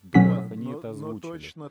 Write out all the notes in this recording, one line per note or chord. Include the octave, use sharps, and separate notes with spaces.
B2 F#3 C#4 F#5 B6